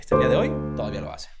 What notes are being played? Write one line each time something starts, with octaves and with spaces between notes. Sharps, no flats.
D2 C5 D6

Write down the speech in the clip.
hasta el día de hoy todavía lo hace.